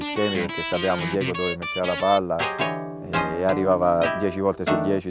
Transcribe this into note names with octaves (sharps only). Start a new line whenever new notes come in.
D4
F#4
G2
E4
F3
E2
C3
C#5
D5
C#4
A4
F#3 G4 G#4 C5 C#5 D#5
D3 E3 G4 C#5 D#5
F3 C#4 C5 D#5
D3
E4 G4 D#5
D#3 A3 D4 F#5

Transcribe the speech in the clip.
schemi perché sapevamo Diego dove metteva la palla e arrivava 10 volte su 10